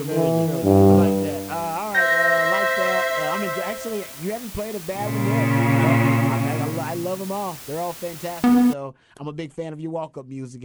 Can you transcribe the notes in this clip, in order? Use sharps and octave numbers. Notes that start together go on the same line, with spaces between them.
E3
G2
C5 E5 G6 A#6
A#2 C#3
B3